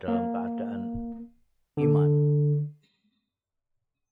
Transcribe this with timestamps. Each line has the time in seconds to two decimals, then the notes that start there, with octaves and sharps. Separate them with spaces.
0.08 A#3
1.77 D3